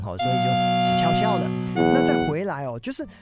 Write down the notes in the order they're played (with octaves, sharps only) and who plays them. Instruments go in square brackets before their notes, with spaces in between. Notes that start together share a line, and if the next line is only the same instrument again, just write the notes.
[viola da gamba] B2 F#3 [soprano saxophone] F5
[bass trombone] E2 [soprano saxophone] F#5